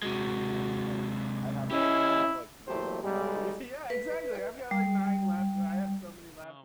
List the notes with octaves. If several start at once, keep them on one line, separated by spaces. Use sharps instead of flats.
C3 G#3 F#4
C#4 E4 G4 D#5
E2 A#2 F#3 A3 G4 C5
B1 G3 G#3
B4
G3